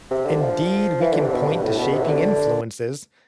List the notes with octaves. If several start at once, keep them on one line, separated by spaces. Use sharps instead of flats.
C3
D3
F3
E3
D3
C3
B2
G2
A2
B2
C3
E3
D3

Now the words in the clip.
Indeed, we can point to shaping influences